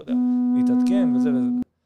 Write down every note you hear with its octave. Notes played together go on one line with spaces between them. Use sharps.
B3